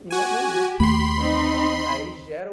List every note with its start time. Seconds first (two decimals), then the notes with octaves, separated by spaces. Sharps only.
0.11 F#4 G4 G#5
0.80 D#2 A3 B5 C6
1.18 E2 C4 D#4